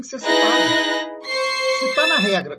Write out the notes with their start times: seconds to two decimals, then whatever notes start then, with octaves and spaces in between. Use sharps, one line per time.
0.24 D#4 E4 G#4 B4 F#6 A#6
1.25 C5 C#6 C7
1.97 E6 A6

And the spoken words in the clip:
que ser citadas. Se tá na regra,